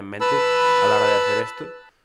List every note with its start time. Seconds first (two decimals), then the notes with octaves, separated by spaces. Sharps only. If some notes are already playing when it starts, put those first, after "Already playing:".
0.21 B4 A5 B5 E6